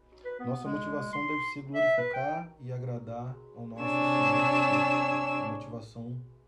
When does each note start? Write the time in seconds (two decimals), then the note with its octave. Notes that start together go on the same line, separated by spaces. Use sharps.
0.25 B4
0.40 B3
0.65 G#3
1.13 C6
1.75 E5
1.97 B4
2.14 G5
3.80 C3 D4 C#5 G#5 E6